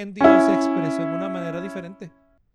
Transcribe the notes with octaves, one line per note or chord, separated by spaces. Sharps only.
C#4 E4